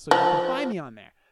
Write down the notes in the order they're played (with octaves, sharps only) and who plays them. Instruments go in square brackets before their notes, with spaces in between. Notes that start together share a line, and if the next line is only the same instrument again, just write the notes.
[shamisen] F3